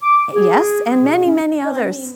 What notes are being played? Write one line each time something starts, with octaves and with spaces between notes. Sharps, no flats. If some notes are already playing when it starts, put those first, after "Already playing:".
D6
G#4
B2
C#4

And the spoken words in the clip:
Yes, and many, many Well, I others.